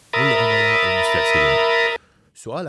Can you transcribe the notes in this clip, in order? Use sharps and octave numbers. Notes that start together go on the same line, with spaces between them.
A#4 E5 A#5 B5 D#6 A6